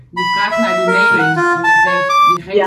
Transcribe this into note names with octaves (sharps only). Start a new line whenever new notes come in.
B5
E5
E5
A#4
F#5
F4
A5
C#5
D6